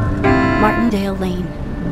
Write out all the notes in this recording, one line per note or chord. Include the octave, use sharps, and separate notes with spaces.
C3 E4 F4 G4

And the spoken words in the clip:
Martindale Lane.